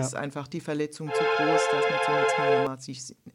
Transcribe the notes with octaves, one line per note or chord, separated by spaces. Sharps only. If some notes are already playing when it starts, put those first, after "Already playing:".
A4 C5 F5 G#5